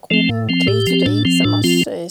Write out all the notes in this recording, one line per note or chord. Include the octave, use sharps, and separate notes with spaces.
F3 A3 C4
A2
F3 C4
A2 G4
F3 C4
A2 D4
F3 C4
A2 D4
F3 C4 F4